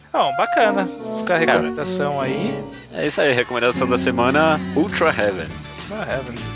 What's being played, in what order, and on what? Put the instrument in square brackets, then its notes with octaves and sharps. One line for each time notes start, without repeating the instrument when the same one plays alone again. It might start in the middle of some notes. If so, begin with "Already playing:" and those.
[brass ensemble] F5
C4 D4 A#4
B2 A3
A#3 F#4
F#3
F2 G#2 C#3 G3 A3 A#3
[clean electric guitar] F#2 F#3 C4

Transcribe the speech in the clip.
Bom, bacana. Fica a Cara. recomendação aí. É isso aí, recomendação da semana: Ultra Heaven. Ah, Heaven.